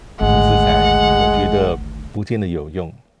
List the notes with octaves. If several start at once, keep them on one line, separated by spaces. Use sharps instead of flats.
G#1 D2 G#3 F#5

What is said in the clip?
这制裁我觉得不见得有用。